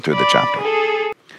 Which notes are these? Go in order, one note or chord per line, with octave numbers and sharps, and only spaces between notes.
D5 B5
G#4 A4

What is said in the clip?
through the chapter.